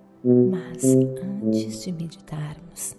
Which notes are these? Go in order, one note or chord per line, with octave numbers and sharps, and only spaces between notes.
B2
C3
A2